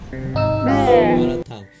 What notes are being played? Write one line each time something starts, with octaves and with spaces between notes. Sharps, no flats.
C3
G#1 D#4 E6
G#2 F4 G4
D#3 F3 B3